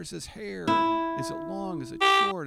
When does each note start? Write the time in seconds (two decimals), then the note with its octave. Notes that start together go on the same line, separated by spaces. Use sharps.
0.67 E4
2.01 G4